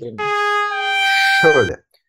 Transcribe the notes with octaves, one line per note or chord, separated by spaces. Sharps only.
G#4
G5